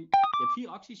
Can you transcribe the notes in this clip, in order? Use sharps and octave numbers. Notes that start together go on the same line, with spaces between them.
G5
D#6
D6